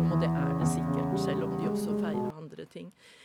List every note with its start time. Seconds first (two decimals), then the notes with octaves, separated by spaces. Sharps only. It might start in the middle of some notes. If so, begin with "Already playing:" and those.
Already playing: E2 E3
0.11 E3
0.36 C#3
0.61 E2
0.87 C#3
1.12 G3
1.38 G3
1.64 G#3
1.89 G#3
2.14 B2